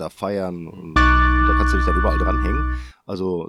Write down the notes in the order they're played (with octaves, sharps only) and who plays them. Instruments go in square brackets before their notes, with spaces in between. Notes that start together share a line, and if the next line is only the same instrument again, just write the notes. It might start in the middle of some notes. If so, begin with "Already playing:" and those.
[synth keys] B1 D#4 C#6 D6 F#6 A6